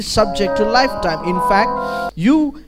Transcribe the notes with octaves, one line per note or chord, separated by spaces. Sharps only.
C#3
D#4
G3
G#3
E3
B3
C4
F5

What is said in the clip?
subject to lifetime. In fact, you